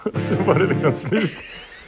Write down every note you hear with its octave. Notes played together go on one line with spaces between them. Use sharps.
G#2 D3 F3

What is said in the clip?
Och så var det liksom slut.